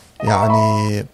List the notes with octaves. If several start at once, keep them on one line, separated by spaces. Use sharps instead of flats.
D#5
A#5
C#6
E5
B5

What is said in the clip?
يعني